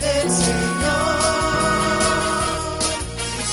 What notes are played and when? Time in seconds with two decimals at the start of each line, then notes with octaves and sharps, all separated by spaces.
0.23 F3 B3 F#4
1.52 D2 E3 G#3 D#5